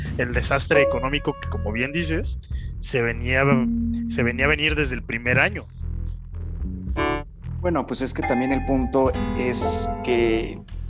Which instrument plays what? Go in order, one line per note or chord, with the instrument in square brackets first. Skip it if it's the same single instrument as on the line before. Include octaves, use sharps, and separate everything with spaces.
[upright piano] C#5
[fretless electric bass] A#3
F#2
[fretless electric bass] D#1 [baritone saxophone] D3 [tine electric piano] E4 F#4 D6
[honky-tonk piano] G5 A6 C7 [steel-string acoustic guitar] G#5
[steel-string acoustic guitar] G2 G#3 B3
[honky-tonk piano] A4 F5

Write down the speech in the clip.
el desastre económico que, como bien dices, se venía, se venía a venir desde el primer año. Bueno, pues es que también el punto es que